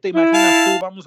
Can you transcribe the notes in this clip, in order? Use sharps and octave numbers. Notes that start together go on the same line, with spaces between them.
E4
F5 A5